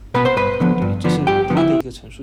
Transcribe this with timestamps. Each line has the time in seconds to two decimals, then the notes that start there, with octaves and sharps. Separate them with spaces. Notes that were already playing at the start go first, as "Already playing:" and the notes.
0.14 B2 B3 B4 B5
0.25 C5 C6
0.37 G2 B4 B5
0.60 D3 F3 B3
0.82 G2
1.04 D3 F3 B3
1.27 G2 G4 G5
1.50 D3 F3 B3
1.57 E4 E5